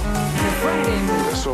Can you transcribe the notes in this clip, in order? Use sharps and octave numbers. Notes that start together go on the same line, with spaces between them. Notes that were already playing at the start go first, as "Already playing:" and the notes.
G#3
G3 C#4 D#4
A#4
A4
C4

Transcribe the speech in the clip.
The Friday Move. There's so